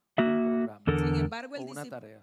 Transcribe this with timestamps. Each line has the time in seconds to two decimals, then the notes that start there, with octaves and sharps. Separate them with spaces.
0.18 A#3 F#4 E5
0.87 E2 D3 A4 A#4